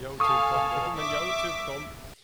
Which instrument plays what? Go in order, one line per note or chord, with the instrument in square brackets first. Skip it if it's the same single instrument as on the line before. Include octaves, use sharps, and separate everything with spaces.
[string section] A4 F5 G#5 [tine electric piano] C#6 D#6
[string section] E5 D6